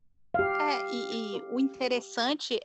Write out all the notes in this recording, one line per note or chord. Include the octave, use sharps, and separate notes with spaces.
G4 F5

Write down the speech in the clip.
É, e, e o interessante